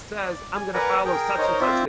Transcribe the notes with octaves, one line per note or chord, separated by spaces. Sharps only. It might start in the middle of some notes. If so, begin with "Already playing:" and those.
D5
G#5
A#4 B4 D5 F#5 G#5 A#5
G#4 A#4 G5 A#5
D#4 A#4 C5 C#5 D#5
C4 F4 C5 D5 E5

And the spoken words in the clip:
says, I'm going to follow such and such an